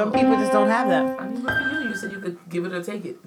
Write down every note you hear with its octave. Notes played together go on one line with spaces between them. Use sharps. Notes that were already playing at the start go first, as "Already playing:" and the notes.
C4
G6